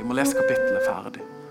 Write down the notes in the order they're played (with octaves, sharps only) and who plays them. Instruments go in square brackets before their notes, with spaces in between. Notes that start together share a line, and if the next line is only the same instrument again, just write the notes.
[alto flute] C#4
C5